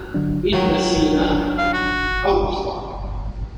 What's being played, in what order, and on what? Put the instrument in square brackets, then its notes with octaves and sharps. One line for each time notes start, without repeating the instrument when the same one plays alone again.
[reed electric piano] D3 F#3 D4
[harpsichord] D#3 F#3 [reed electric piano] F4
[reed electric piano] D4
[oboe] F5
F#4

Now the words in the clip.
إن نسينا أو أخطأ